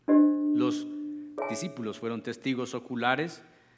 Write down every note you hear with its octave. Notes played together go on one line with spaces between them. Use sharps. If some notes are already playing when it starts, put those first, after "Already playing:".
D4 G4 C5 D#5
G#4 C#5 E5 G#5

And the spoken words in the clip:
los discípulos fueron testigos oculares